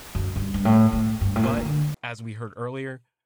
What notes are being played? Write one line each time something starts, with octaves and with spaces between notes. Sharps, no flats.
F#2
G2
G2
A2
A2
G2
A2
A#2
D#3
D3